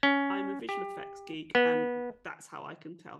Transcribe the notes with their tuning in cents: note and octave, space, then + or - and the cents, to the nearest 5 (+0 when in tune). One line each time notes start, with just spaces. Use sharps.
C#4 +10
G4 +20
B3 -20